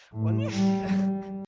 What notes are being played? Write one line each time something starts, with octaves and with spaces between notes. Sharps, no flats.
A2
G3
G3